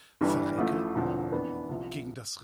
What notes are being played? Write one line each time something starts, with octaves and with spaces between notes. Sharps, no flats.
G1 G2 E3 G3
A1 A2 F3 A3
E1 E2 D3 F3 C4
F2 E3 B3 D4
C2 C3 F3